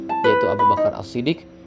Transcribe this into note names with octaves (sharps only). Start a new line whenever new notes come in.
A5
B4
B4
D#4